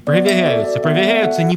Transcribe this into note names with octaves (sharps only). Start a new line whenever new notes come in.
B3 D5
E5
F#4 A4 D5
D5
B3 E5
F#5
E5
F#4 A4 F#5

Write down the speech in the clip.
проверяются. Проверяются не